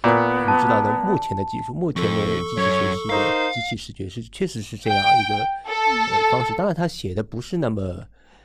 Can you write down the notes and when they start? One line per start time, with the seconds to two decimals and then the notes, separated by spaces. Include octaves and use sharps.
0.04 A#2 B3
0.48 A5
1.96 F2 A4 C#6
2.57 F#2 C#5
3.10 D#4 A#4 C5 F5
4.88 G5
5.67 A4